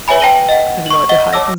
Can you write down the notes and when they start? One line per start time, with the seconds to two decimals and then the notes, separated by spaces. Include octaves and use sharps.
0.08 B4 C#5 E5 G#5 B5
0.20 G5 A5 A#6 D#7 F#7 G7
0.49 D#5 F#5
0.86 C#6 F#7
1.09 D#5 F#5 G7
1.33 C#5 A5 D6 E6 A#6